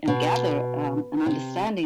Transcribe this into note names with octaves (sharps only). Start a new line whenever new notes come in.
B2
C3